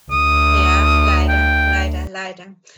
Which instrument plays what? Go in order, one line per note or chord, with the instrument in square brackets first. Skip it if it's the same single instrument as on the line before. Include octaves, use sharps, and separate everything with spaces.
[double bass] D2 [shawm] D#6
[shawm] G5